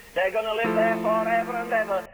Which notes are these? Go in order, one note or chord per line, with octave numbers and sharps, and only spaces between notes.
F3 A3 E4 A4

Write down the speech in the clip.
They're going to live there forever and ever.